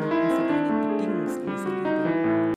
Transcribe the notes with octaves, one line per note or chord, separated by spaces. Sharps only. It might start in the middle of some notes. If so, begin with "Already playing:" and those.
Already playing: D#3 G#3
E4
C4
D4
A3
G#4
F4
C4
G3
F#4
D#4
E3
A2